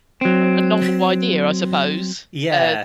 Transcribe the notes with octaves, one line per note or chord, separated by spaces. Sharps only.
F#3 C4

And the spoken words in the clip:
a novel idea, I suppose. Yeah.